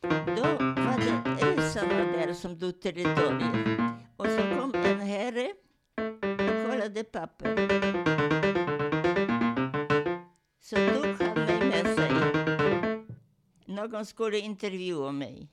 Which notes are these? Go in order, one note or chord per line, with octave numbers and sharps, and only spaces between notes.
F3
D#3
F3
D3
C3
C3
A#2
A2
A#2
C3
D3
D#3
F3
G3
F3
D#3
D3
C3
A#2
A2
A2
A#2
A3
G3
F3
F3
G3
A3
G3
G3
A3
A3
G3
G3
G3
F3
D#3
D3
D#3
G3
F3
D3
D3
D#3
F3
G3
A#2
A#2
C3
D3
D3
F3
G3
A3
G3
F3
D#3
F3
G3
G3
A3
D#3
C3
D#3
D3
D#3
D#3
D3
G3
F3
A3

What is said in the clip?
då var det ryssarna där som tog territoriet. Och så kom en herre och kollade papper. Så tog han mig med sig. Någon skulle intervjua mig.